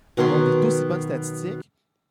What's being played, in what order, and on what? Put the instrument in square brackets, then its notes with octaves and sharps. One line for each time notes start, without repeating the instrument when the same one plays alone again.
[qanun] B2 D#3 F#3 C6